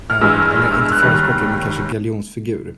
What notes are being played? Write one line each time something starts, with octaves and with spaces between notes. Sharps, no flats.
F6
G2 E3 G#3 E6
F6
F6
E6
F6
F#6
D#2 D#3 G3 F6